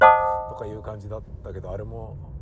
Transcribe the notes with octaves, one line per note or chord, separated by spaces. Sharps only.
C5 D#5 F#5 A5 D6 D#6